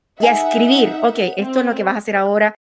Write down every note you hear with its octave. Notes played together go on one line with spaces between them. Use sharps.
D#4 G#4 E5 F#5 G#5
C4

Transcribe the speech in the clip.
y a escribir, ok, esto es lo que vas a hacer ahora,